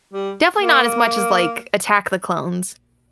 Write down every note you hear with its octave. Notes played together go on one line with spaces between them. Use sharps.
G3
A#3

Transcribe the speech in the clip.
Definitely not as much as like Attack the Clones,